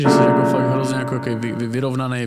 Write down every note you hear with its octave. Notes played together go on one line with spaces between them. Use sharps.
A#2 C#3 F#3 A3 D4